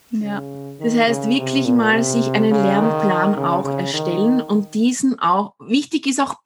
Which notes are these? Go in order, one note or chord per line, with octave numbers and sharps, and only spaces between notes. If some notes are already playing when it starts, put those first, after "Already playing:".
C#3
D#3
C#3
C3
A#2
C3
C#3
D#3
C#3
C#3
D#3